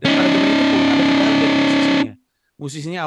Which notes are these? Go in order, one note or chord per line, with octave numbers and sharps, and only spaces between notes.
C#4 D#4